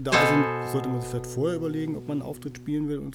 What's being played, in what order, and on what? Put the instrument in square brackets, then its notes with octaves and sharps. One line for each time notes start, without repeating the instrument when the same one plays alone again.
[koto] B2 B3 A4 C5 G#5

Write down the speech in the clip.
da sind, sollte man sich vielleicht vorher überlegen, ob man einen Auftritt spielen will und